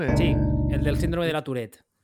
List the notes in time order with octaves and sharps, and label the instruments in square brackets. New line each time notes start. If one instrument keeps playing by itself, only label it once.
[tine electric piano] G1 C#2 A#2 D4 D#4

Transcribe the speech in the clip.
eh, Sí, el del síndrome de la Tourette.